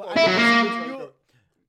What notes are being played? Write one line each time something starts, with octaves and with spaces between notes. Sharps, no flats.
E4
F#3
A#3